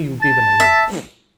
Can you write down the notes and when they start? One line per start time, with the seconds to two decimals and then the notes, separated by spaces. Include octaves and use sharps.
0.22 A5 A6
0.60 E5